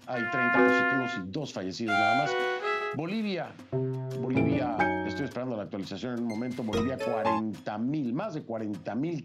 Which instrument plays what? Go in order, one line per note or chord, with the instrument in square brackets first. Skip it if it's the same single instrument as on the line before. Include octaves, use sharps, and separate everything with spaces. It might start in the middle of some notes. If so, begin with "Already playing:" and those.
[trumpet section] F4
[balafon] C4 F#4 B4
[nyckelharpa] F5 G5
F#4 B4
G#4 E5
[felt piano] C3
D#1 F2 A#2 E3 A4 D7
D4
F#2 D#4 G#5 G6 C#7
[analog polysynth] C7
[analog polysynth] F#2 D#6 A#6 [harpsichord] E4 A#4
[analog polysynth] A4 D#7 [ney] C#5
[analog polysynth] F#2 [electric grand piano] G#5 A5 C6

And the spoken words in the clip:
Hay 30 positivos y 2 fallecidos nada más. Bolivia Bolivia, estoy esperando la actualización en un momento, Bolivia 40 mil, más de 40 mil